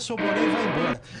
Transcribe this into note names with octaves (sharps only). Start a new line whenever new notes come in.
G2 D#4
D3 B4
A#2
A#2 B3